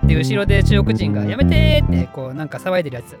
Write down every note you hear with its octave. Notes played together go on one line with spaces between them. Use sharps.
C#2
C3
D#1
C#2
A2
G#2
F2
A#1
E1
F2